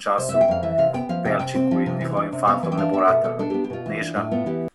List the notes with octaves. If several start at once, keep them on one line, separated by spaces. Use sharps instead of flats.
C3 C5
B3 E5
G5
F2 F5
E3 E5
C3 F5
B3 G5
F3 F5
C3 G5
C3 G5
C4
F3
C3
E3
D4
C3
B3 F5
E3
G5
D4 F5
B3 E5
B2 A4
B2 A4
D4 A4
B3 G4
G4
B2 F4
E3
D4
A2
B3 F4
E3 G4